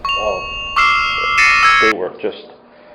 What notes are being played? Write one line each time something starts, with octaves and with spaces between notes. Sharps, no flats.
C#6 F7
C#6 D6 E6 F6 C7 E7
A6 A#6 C7 C#7 D#7 E7
E6 G#6